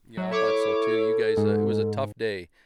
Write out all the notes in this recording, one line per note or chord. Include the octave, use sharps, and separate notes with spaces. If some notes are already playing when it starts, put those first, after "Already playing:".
F#3
E4 A4 C#5 D6
G#2